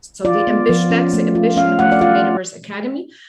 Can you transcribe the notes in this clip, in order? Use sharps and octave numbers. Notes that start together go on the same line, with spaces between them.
F4 D5
B3
F3
C#4
A3
F4
C#4 F5
A3 F#5
D5
F4 F5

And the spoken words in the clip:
So the ambition, that's the ambition of the Metaverse Academy.